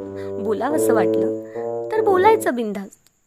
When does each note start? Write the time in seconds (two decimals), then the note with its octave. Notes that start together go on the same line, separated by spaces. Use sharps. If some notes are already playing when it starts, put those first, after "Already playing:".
Already playing: G2
0.69 A#2
0.75 A2
1.55 A#2
1.96 A2
2.09 G2
2.23 A2